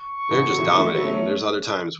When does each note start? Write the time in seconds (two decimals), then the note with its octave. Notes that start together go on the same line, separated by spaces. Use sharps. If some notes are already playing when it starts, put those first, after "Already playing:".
Already playing: C#6
0.31 B2 E3
0.49 C#3 F#3
0.58 B2 E3
0.67 C#3
0.76 E3 A3
0.95 F#3 B3
1.04 A3 C#4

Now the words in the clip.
they're just dominating. And there's other times